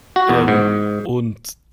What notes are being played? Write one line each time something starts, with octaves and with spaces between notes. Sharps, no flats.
F#4
E2
G#2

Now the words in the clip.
ähm, und